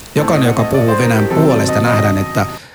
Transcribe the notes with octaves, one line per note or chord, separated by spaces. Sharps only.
A2 A3 C4
D#5
F#5
D#5
D5
C5
A#4
G4
C3 D#3 F#3 C4 A4
D5
D#5
D#5
D#5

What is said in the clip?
jokainen, joka puhuu Venäjän puolesta, nähdään, että